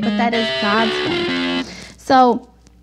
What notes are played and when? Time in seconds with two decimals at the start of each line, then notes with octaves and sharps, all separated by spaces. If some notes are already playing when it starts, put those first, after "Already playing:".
0.03 G#3
0.33 G4 E5
0.74 F#4 A4
1.07 D#4 F4
1.28 C4 F4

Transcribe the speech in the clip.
but that is God's way. So